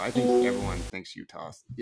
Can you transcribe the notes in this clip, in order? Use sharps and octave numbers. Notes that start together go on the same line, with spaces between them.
B3
F#4
B3
G#1